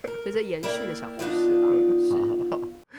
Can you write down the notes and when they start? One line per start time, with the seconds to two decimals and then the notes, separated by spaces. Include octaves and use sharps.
0.07 A#4
0.63 A#3 E4 A#4 D5 G5
1.19 F3 B3 D4 D#4 F4